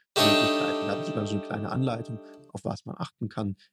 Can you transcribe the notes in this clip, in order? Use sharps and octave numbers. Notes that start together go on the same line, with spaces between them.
G3 A3 D4 D#4 C#5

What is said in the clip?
Möglichkeiten. Wir hatten sogar so eine kleine Anleitung, auf was man achten kann.